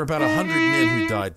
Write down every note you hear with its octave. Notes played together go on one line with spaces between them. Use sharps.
D#4
E4